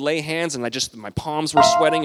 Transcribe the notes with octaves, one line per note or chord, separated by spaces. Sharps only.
E5 F5 A#5 C6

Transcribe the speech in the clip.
lay hands, and I just, my palms were sweating,